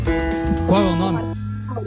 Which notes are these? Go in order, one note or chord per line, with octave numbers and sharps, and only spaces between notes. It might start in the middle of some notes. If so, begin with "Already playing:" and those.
E3
E4